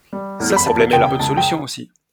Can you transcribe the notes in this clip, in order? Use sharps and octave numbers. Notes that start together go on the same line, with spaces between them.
G3
E2
B5
E2 A5
C#3 G5
C#2 A5
G5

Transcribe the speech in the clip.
Le ça, ça peut être une là. bonne solution aussi.